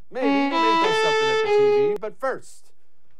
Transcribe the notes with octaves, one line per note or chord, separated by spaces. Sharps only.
C#4
E4
A4
G#4